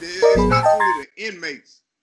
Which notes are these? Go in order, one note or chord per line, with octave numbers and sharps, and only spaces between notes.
A#4 D5 D#5
G#1 F#3 B3 G#4 B5
A#2 C5 G#5 E6 C#7
D#5 G5 A5
A#5 C6 G#6 A6